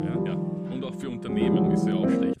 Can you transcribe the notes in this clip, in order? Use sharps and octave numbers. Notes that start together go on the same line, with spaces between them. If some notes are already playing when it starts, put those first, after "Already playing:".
Already playing: D#3 F3
F3 G3
F#3 G#3
F3 G3
E3 F#3
F3 G3
A#3 C4